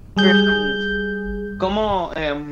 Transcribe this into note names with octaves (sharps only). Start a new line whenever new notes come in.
G3 G#4 G6